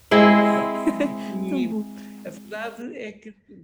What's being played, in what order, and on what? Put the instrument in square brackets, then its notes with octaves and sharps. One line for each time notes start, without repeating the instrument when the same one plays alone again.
[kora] G#3 C4 E4